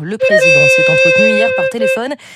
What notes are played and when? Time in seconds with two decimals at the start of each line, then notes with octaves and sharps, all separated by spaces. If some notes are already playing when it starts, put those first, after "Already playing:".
0.20 C5
0.30 D#5
0.40 C5
1.79 C5